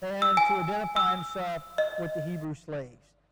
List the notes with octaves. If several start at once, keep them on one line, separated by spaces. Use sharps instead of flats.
E6
G#5
E6
D#5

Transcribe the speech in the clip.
and to identify himself with the Hebrew slaves.